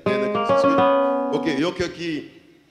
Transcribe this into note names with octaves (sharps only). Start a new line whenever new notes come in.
G#3
A#3
C#4
C#4
B3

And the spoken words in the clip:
Then the screen? OK, un cœur qui